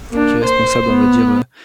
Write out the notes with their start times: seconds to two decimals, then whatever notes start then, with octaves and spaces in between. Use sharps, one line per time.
0.11 A#3 D4
0.45 C5
0.88 B3